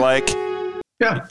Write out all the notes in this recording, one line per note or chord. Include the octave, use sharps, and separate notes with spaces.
F#4 G#4